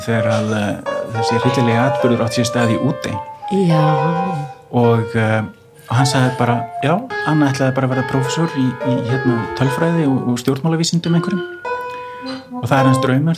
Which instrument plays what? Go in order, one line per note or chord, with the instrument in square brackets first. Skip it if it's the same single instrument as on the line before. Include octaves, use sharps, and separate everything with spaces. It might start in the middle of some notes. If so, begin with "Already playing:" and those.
Already playing: [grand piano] D#5
[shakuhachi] D5
[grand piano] C#5 [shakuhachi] D5
[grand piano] A#4 [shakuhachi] G5
[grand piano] B4
[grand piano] C#5 [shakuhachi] G#5
[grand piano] D5
C5
D5
D5
D5
C5
[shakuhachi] A5
G#5
[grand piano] C5 [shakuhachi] G5
[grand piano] B4
A#4
B4
A#4
[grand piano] A4 [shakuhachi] F#5
[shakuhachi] E5
E5
F5
F5
[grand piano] G#4
G#4
A4
A#4
B4
[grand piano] A#4 [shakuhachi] D5
[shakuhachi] C#5
[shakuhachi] G4 [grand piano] G#4
[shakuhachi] F4
[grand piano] A4
B4
[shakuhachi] F#4
F4
[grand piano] B4
[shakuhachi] C4
B3
C#4
[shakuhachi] C4 [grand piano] C5